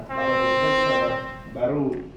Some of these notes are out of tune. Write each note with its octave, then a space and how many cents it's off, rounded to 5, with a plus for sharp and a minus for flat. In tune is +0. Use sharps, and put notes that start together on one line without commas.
C4 +10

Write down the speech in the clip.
80% itu seller baru.